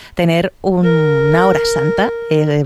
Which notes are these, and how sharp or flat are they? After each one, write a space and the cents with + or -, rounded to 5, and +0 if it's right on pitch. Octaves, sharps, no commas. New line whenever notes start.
A#4 -5